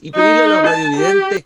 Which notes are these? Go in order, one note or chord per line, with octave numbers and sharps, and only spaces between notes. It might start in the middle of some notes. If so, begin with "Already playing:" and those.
D#4
A5
G4